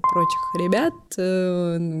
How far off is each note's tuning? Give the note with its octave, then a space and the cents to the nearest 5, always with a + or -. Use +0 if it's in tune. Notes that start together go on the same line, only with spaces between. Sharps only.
C6 -5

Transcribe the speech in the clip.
прочих ребят. Э,